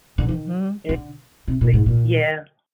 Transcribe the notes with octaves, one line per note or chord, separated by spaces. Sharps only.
D3
D#3
D3
C3
A#2
G#2
A#2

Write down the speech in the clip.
Mm-hmm. Exactly. Yeah.